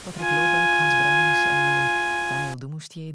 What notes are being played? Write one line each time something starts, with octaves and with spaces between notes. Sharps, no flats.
F4 G#5